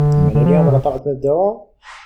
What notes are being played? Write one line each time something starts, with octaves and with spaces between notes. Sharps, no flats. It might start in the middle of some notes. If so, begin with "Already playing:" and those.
Already playing: D3
D3
F3
E3
C3